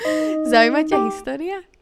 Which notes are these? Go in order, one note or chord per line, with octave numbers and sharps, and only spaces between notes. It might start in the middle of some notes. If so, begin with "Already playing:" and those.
D#4 D#5
G4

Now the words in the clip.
Zaujíma ťa história?